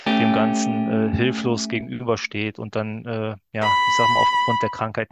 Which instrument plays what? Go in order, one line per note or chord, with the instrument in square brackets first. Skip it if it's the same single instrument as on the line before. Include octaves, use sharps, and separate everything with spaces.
[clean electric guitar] A3 C#4 G4
[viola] B5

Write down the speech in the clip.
dem Ganzen äh, hilflos gegenübersteht und dann, äh, ja, ich sag mal, aufgrund der Krankheit